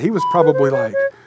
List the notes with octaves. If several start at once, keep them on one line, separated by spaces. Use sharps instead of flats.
B5
B4
C5
C#5
C#5